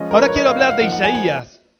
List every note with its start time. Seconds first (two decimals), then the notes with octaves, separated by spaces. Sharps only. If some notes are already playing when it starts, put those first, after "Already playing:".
Already playing: F3 G#3 C#4 D#5
0.11 A#4
0.19 B4
0.28 C#5
0.36 D#5
0.48 F5
0.59 F#5
0.69 F5
0.81 F3 A#3 D#4 F#5
0.92 F#5
1.04 G#5
1.14 G#5